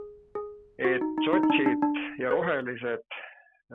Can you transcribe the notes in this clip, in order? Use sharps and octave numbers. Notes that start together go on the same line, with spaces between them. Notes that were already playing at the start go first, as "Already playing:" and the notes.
Already playing: G#4
G#4
F#4
D#4
D#4
D#4
D#4
D4
D4
D4
B4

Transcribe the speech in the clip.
et sotsid ja rohelised,